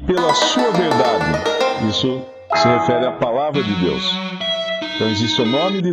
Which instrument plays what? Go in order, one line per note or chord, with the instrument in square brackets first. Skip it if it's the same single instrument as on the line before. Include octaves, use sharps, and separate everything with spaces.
[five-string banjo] B3
B5
D#4
A4
A#3
A4
A4
D4
D#5
A#4
C4
[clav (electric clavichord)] E2 G#4 E5
[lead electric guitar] F#3
E5
D#4
G#4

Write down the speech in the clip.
pela sua verdade, isso se refere à palavra de Deus. Então existe o nome de